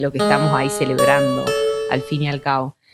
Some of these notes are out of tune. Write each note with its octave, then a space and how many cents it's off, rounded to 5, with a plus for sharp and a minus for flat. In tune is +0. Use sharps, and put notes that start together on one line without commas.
G#3 +0
C#5 +35
A4 -5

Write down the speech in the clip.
lo que estamos ahí celebrando, al fin y al cabo.